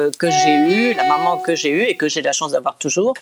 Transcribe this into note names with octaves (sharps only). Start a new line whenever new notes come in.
F#4
G4
F#4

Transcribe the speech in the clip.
que j'ai eue, la maman que j'ai eue et que j'ai la chance d'avoir toujours,